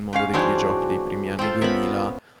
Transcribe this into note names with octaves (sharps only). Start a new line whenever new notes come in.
G#2 C#4 F5
G#2 E3 G#3 C4 D4 F#4 C#5 F5
C4 F4 A4 G5
B3 C#4 F4 A#4 E5 B5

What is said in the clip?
mondo dei videogiochi dei primi anni 2000